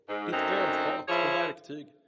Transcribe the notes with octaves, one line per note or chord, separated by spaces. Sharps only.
G#2
F#2 A3 C4 D#4
F3 E4 G#4 C#5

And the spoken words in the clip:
ditt ölfat och verktyg,